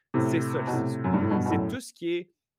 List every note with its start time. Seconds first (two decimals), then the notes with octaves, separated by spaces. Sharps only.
0.14 A2 C3
0.67 B2
0.73 A2 C3
1.04 F#2
1.14 G2
1.22 A2
1.31 G2 B2
1.46 B2
1.50 F#2 A2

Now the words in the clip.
c'est ça le Sisu. Hmm. C'est tout ce qui est